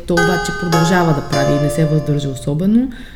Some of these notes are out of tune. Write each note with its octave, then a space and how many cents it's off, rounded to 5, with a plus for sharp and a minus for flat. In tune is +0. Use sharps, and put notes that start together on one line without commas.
G#4 -25 G5 -40
F4 +10 G#4 +30 C#5 +0
F4 -20 D5 +0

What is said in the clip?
то обаче продължава да прави и не се въздържа особено,